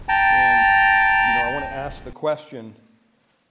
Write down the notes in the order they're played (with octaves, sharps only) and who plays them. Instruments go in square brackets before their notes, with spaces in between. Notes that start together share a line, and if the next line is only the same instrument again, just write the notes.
[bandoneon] G5 A5 A#5